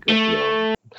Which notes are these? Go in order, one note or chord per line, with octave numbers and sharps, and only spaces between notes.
A3